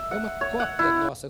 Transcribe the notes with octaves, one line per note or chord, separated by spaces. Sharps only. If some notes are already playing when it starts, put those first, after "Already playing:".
Already playing: E5
F#5
C#5
F#5
E4